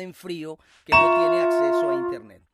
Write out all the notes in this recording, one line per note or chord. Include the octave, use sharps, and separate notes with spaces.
F4 E5 A#5 C#6 E7